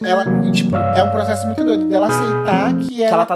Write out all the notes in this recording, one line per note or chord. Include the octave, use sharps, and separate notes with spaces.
A3 G#6
C3 E3 F#3 G3 A#3
G2 C#5 D5 F5 E6
D#4
B2 G#4 B5 D#6 F6 G6
F3 A3 C4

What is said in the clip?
Ela, e, tipo, é um processo muito doido dela aceitar que ela, que ela tá